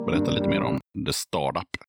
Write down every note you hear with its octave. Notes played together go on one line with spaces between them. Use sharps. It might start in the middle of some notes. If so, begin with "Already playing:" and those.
Already playing: G3 A#3
G2
G3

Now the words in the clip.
Berätta lite mer om The Startup.